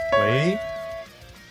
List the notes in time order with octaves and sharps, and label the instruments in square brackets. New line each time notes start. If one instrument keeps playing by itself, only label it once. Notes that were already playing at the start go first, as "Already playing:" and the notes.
Already playing: [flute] E5
[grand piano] C#5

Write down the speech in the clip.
喂，